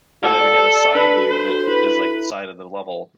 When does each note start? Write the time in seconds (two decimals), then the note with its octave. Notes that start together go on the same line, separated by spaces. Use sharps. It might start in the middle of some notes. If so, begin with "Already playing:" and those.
0.22 G4 A4
0.40 D5
0.45 A5
0.59 G4
0.77 D5 A5
0.95 D4 B4
1.14 F#4 A4
1.31 D4 C5
1.49 F#4 A4
1.68 E4 B4
1.86 A4 E5
2.04 E4